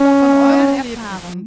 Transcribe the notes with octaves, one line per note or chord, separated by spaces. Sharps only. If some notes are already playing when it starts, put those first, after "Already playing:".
Already playing: C#4